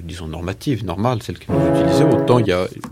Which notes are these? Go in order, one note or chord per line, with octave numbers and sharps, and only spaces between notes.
C#3 E3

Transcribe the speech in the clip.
disons, normative, normale, celle que nous utilisons, autant il y a